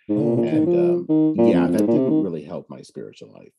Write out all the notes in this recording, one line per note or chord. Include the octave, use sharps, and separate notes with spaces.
G#2
A#2
A#2
D#3
F3
D#3
A#2
F2
F2
G#2
A#2
C3
D#3